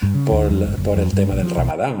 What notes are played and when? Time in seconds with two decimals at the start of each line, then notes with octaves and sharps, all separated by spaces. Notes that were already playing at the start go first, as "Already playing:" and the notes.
0.03 G2
0.14 C#3
0.32 D2
0.50 F2
0.65 G1
0.77 F#1
0.96 F2
1.13 G2
1.31 A#1
1.43 F3
1.57 B1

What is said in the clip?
por, el tema del ramadán.